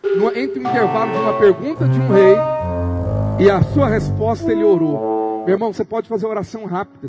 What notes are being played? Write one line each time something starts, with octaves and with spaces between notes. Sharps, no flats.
G4 G#4
A2 C3 A3 F#5 D6
A4 C#5 C#6
C3
D#4
F2
G#1
G1
E4
A2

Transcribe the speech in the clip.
No, entre o intervalo de uma pergunta de um rei e a sua resposta, ele orou. Meu irmão, você pode fazer oração rápida.